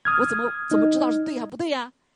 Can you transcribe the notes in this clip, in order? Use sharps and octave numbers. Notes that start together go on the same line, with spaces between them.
D#6 F6 G#6
D#4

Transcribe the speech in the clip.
我怎么怎么知道是对还不对呀？